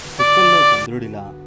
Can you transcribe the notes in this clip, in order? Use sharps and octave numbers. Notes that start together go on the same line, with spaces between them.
D5